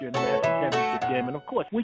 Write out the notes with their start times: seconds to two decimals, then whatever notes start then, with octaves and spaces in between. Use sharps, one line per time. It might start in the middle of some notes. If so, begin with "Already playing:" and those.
Already playing: E5
0.14 A3 F#4 A4 C#5
0.23 B4
0.33 C#5
0.43 E3 E5
0.72 A3 F#4 A4
1.02 A2 F#5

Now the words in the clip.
year in the national championship game, and of course, we